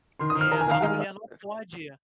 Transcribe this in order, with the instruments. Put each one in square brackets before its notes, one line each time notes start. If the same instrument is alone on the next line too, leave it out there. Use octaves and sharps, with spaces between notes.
[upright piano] D#3 [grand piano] C6
[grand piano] D#6
[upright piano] D#3
[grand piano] F6
[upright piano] A#4
[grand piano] G#5
[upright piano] D#3 [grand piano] F5
[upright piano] G#3